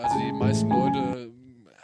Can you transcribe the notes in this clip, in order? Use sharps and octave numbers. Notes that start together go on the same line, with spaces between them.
G#5
C#3 G#3 A5
A2 E3 G#3
C#3 G#5
F#3
G#5